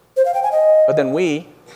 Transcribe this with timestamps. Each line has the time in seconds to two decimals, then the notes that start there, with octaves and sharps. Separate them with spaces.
0.17 C5
0.25 F5
0.34 G5
0.43 G#5
0.52 D#5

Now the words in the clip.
But then we,